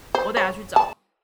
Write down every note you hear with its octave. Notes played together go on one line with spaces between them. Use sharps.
C5
C#5
A5